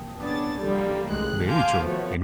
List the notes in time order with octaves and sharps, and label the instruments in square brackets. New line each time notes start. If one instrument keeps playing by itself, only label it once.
[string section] B3 C#4 D4 G#4 A6
D3 F3 G3 A#3
A1 D#3 G#3 F#6
F5 G#5 A5 C6 D6 G6
D#3 F3 A3 B3 F#4 C#5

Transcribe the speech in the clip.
De hecho, en